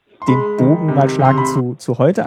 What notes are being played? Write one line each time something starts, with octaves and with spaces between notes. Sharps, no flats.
C6
G#3 B5
D#3
C3
C3
C6
B5